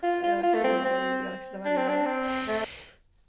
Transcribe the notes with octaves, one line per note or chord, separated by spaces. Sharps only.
F4
F4
F4
A3
C4
C4
D4
C4
D4
C4
A3